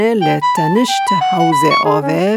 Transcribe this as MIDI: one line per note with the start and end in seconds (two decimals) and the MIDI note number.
0.21 0.35 79
0.42 0.53 83
0.57 0.73 81
0.76 0.85 83
0.89 1.07 79
1.07 1.19 83
1.21 1.38 78
1.39 1.50 78
1.52 1.68 83
1.70 1.81 85
1.85 2.00 68
2.02 2.13 61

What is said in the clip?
لتنشت حوز آوه